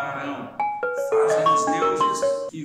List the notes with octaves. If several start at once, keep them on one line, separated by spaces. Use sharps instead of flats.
G#5
B4
C#5
A4
D#5
C#6
D4
A#4
C6
C#5